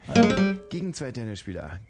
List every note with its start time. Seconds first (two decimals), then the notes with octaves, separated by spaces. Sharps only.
0.15 A#3
0.23 G#3
0.30 C4
0.37 G3